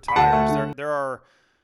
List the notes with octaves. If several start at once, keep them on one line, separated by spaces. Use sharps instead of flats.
B5
D2 F#5 A5
A3
D3